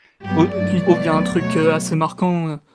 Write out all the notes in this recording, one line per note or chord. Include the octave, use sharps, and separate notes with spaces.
G2 F#3 B3 G4
G2 F#3 A3 D5
B2 A3 D5
D2 D3 F#3 B3
B2 F#3 A3 C#5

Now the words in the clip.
Au- il y a un truc euh, assez marquant, euh,